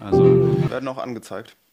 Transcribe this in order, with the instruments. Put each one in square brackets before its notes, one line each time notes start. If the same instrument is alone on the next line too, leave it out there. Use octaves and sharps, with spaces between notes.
[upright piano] E2 C3 F3 G4
D3 F3